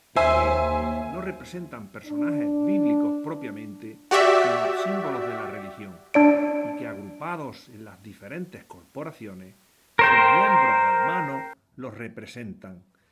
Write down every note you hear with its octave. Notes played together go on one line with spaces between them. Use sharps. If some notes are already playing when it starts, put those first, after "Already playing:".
D#2 C5 E5 G#5 E6
D4
F#4 G4 D5 E5
D4 D5 D7
A#4 C5 G5